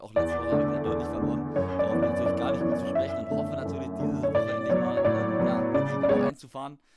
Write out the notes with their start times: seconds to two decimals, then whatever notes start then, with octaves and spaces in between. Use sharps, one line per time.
0.16 E2 D5
0.52 D3 A3
0.86 E2
1.21 D3 A3
1.56 F#2 C#5
1.79 D5
1.91 E3 B3
2.02 D5
2.25 F#2 D5
2.48 C#5
2.61 E3 B3
2.72 D5
2.95 F#2 E5
3.30 D3 A3
3.65 F#2
4.00 D3 A3
4.23 C#5
4.34 A2 D5
4.70 F#3 B3 C#5
4.97 C#5
5.05 A2 D5
5.39 F#3 B3
5.74 C#3 D5
6.03 D5
6.09 G#3 B3 C#5